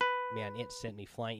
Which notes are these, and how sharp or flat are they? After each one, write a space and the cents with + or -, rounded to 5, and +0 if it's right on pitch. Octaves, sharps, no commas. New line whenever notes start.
B4 +5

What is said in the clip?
man, it sent me flying.